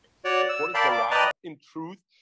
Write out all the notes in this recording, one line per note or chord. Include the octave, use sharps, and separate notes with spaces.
F#4 C#5 D5
E6
A#4 D5 F5 G5 A5 B5
D6
B4 D5 D#5 G5 A5 A#5